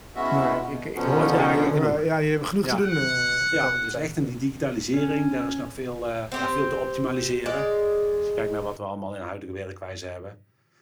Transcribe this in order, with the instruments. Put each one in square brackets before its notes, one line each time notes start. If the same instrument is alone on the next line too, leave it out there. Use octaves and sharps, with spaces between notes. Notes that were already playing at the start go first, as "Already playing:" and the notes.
[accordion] G#3 B3 C#4 E4 F#4 E5
B2
B2 D3 F3 F#3 B3 C#4
[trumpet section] F#5
[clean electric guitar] C#4
[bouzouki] C4 G4 C5
G#3 D5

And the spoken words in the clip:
Nou, ik, ik, ik hoor het al. Je hebt, ja, je hebt genoeg Ja. te doen. eh, Ja, dus echt in die digitalisering, daar is nog veel, eh, ja, veel te optimaliseren. Als je kijkt naar wat we allemaal in de huidige werkwijze hebben.